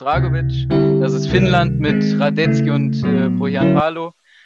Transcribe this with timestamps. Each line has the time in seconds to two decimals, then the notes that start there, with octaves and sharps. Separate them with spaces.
0.13 C#2 C3 E3
0.70 D3 G3 C4 E4 G4
1.29 C#2 C3 D#3 G3 A#3
1.87 D#3 G#3 C4
2.44 C#3 E3 A3
3.02 A2 F#3 B3
3.60 D3 F#3 A#3 C#4 E4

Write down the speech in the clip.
Dragovic. Das ist Finnland ja. mit Radetzky und äh, Projan Palo.